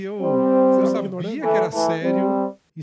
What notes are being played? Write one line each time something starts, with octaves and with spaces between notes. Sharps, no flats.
G3 C4
E3 A3
E3 A3
G3 C4